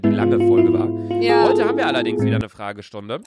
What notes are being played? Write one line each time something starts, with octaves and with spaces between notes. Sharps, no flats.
G#2 G#3 B3 E4
F4
F4
E4
F4
G#4
A4
A2 G#3 C4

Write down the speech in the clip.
die lange Folge war. Ja. Heute haben wir allerdings wieder eine Fragestunde.